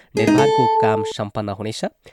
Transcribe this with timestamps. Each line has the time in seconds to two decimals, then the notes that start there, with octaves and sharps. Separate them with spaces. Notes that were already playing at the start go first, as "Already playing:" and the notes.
0.17 G#4
0.27 D#4
0.38 A4